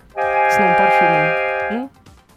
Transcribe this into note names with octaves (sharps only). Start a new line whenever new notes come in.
G4 C5 D#5 F5 G5 G#5